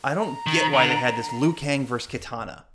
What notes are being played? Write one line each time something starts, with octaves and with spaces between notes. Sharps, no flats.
A#5
D#3
D3